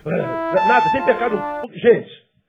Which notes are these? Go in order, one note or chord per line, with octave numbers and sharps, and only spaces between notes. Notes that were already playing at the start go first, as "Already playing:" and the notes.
E4
A5
F4
D4